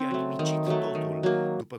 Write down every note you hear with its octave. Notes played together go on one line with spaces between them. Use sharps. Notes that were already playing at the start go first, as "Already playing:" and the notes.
Already playing: C4
F#3 A3
D#3
F#3 A3
D#3
F#3 A#3